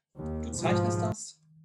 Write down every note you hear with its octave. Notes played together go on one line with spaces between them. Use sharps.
D#2
G#2 B2 F3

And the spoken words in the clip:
du zeichnest das